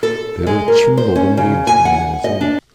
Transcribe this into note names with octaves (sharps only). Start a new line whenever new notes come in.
A4
G#3
A#4
C5
C#4
C#3
G#5
F#5
D#5
D4